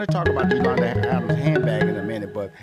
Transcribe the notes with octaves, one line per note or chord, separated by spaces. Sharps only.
D#3
F#2 G#4
F#4
F#3
G#4
F#3 A#4
F3 B4
G#2
G#4
F3
D#3 G#4
D#3
F#4
D#3
F3 G#4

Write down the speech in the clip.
to talk about the Yolanda Adams handbag in a minute, but